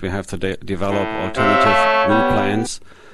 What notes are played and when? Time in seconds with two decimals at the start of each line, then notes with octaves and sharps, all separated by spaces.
0.90 A2
1.36 C3 C#5 E5 F5
1.66 A3
2.10 G3 B3 G4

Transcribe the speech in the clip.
We have to de- develop alternative new plans,